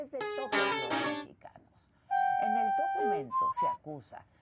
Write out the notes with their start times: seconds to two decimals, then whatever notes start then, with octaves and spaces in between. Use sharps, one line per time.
0.21 G#4
0.52 G3 G#3 C#4
0.72 A4
0.90 A2 C#4 D#4
1.04 D4 C#5
2.11 F#5 G5
2.98 G#4
3.32 C6
3.57 B5